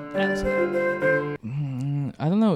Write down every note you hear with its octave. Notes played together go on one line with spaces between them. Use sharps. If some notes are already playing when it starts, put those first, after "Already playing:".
Already playing: D3 D4
G3 D5
C5
F4
C5
D3 C5